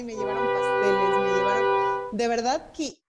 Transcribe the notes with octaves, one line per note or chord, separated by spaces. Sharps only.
C3 G4 B4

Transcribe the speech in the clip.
y me llevaron pasteles, me llevaron, de verdad que,